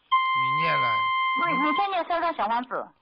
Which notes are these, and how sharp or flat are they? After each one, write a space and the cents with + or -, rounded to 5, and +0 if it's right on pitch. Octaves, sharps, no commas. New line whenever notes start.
C6 +0